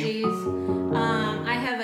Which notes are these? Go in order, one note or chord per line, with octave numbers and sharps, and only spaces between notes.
F#3 D#6
F#2
F#2
D#3